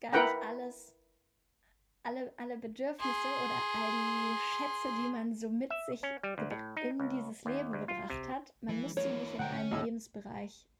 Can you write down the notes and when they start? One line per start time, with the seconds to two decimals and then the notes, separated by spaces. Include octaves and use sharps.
0.13 E4 A#4 B4 F#5 G5 A#5
2.99 G#4 C6
5.70 E5
6.03 C#4
6.23 G3
6.38 D2
6.51 A2
6.77 D#4
7.00 C#2
7.46 D#2
7.73 D2
7.88 F4
8.10 C3
8.69 E3 F3 G#3
8.97 E3 A#3 C#5
9.39 B1 D3 A3 A#4 F#5 G5
9.52 C#4
9.71 D#2 A2 E6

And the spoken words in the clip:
gar nicht alles, alle, alle Bedürfnisse oder all die Schätze, die man so mit sich in dieses Leben gebracht hat, man muss die nicht in einem Lebensbereich